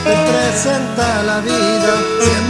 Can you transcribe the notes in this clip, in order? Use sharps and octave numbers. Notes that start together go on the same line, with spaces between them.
D#4
A3
E4
A4
A#3